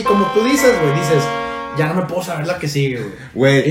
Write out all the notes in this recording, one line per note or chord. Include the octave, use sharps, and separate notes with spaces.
C4 B4 C6 E7
A#3 C#4 B6 C#7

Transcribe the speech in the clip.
Y como tú dices, güey, dices, ya no me puedo saber la que sigue, güey.